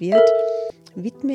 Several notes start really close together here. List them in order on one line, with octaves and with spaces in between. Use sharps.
E5 A4 A#4